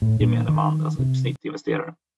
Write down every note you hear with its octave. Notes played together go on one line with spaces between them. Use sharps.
A2
A#2
D#3
C3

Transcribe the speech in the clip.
gemene man, alltså snittinvesterare.